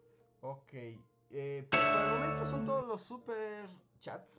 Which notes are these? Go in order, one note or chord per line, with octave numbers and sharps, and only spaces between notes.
D2 D3 C#5 E5